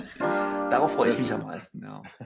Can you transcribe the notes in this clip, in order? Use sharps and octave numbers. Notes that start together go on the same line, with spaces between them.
G3 A#3 D4 F4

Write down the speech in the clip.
Darauf freue ich mich am meisten, ja.